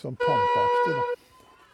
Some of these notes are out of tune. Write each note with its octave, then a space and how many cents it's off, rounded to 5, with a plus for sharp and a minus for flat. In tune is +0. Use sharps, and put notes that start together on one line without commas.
B4 -25